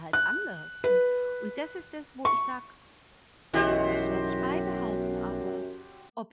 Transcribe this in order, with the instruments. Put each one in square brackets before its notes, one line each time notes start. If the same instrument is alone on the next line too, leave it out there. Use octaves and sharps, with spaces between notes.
[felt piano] F#6
B4
C#6
[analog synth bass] B1 [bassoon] F#2 [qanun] E3 D#5 [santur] F#4 G4 C5